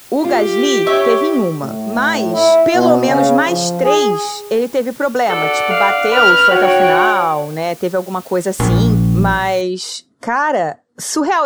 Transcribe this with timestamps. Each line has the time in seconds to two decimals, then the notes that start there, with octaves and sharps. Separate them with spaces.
0.25 F4 G4
0.87 D4 C#5 E5
1.62 A2
2.34 E4
2.74 B2
3.07 C#3
3.46 F3
3.84 G#4
5.30 A4 D5 F#5
5.70 F5
6.12 B4 F6
6.51 F#4 C#5 G5
8.60 A#1